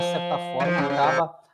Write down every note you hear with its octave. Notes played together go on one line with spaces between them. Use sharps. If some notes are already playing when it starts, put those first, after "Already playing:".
Already playing: F3
F#3
F3
C#3
C#3
C3